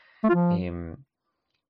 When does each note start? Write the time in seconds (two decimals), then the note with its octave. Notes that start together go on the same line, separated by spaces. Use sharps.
0.24 A3
0.29 F4
0.34 F3